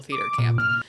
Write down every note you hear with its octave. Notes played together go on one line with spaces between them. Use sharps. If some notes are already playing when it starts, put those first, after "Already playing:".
D6
A#2
F6